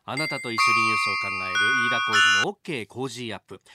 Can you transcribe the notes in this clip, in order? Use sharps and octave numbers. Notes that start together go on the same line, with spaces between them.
C7
C#6 D#6 C7 D7
F#6
C#6 E6 F#6 A6 F7